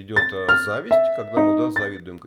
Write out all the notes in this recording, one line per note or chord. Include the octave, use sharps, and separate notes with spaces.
A6
F6
E5
D#4
A6